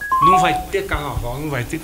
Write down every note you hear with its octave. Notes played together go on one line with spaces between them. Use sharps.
G#6
C6
C#6
F#5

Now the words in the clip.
Não vai ter carnaval, não vai ter.